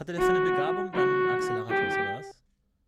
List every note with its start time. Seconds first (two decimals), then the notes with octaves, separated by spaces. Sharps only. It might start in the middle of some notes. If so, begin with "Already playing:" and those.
0.18 F#4
0.94 F#4
1.70 G4